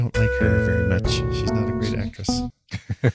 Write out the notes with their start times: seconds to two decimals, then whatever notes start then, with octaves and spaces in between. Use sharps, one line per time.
0.14 C2 B4
0.41 A2
1.04 A#1 D#2 B2 F#4
1.46 E1 A3 A#3
2.29 D#1 B2 B3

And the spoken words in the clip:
I don't like her very much. She's not a great actress.